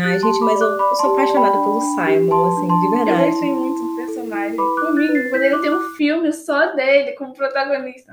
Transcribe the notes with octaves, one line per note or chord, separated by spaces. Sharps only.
G4 F#6 A6
A5 C6
G4
B5 D6
D5
D6 F#6
D5 B5 D6
A5 C6
G4
A5 C6
D5
G5 B5
D4
D4
G4
B4 A5 C6
D4
A5 C6
D4
E4
E4
E4
E4
A4
E4
B4 B5 D6
D6 F#6
E4
F#6 A6
B4
A6 C7
E4 G6 B6
D6 F#6
E4
D6 F#6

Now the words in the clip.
Ai, gente, mas eu, eu sou apaixonada pelo Simon, assim, de verdade. Eu gostei muito do personagem. Por mim, poderia ter um filme só dele como protagonista.